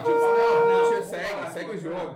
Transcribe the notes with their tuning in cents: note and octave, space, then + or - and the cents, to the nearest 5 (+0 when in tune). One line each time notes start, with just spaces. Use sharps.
A#4 +0